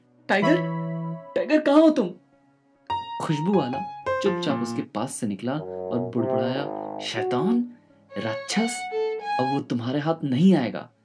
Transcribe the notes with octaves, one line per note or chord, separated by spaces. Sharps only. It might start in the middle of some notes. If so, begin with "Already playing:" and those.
E3 C#5 E5 B5
A#5
G#5
G#5
C5
F3
A#2
F#2
C3
G#1
F#4
C#5
F#5
A4
G#5